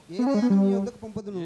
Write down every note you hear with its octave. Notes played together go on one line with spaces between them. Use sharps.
B3
C#4
G#3
B3
G3